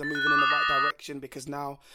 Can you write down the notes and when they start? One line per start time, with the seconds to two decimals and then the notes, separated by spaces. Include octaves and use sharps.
0.03 A6
0.15 F#6
0.27 D6
0.39 D#6
0.50 A#6